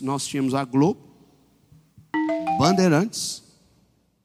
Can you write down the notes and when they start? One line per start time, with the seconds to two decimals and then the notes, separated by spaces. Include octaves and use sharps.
2.14 D#4
2.29 E5
2.47 G5
2.64 F5